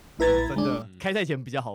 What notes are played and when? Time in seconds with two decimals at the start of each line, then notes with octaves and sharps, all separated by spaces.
0.19 A#1 E4 B4 A#5 G#6 A6
0.56 G#3 D4